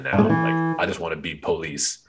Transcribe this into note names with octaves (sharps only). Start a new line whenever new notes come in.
G2
G#3
A3
E3